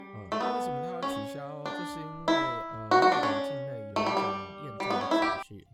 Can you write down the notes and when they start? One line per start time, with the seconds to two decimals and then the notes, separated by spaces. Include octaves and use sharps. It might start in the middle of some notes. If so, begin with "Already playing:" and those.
Already playing: G3
0.32 A3
0.41 B3
1.03 C#4
1.66 D4
2.28 E4
2.91 F#4
3.02 F#4
3.12 D4
3.23 C#4
3.96 A3
4.06 G3
4.17 G3
4.80 G3
4.90 B3
5.01 C#4
5.11 E4
5.22 G4